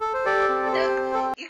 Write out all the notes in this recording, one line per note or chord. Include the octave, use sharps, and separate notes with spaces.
A4
C5
G4 A4 D5
C4
A4
G4 C5
C4
A4